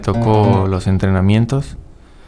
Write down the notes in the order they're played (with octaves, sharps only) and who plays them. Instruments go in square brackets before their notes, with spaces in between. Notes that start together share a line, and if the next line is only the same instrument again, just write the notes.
[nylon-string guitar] A#2
F2
G#2
A#2
F2